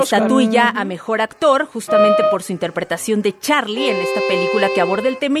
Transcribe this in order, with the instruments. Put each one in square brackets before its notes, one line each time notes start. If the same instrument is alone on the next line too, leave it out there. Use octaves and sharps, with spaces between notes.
[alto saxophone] A3
[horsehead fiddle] D#5
[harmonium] G4 [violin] C5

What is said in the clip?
estatuilla a Mejor Actor, justamente por su interpretación de Charlie en esta película que aborda el tema.